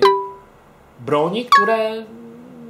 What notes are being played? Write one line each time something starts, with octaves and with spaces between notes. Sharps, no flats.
G4 B5
C#6 G#6